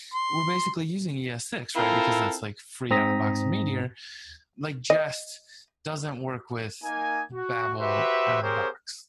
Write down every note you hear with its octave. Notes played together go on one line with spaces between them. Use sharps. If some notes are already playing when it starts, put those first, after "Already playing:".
C6
C4 E4 F4 A4 A#4
G#2 C4 A#5 D#6 A#6 B6
D#5
A#3 D#4 G#5
F#4
F#4 G4 B4 C5 E5
C4 G4 G#4 A#4 C5 C#5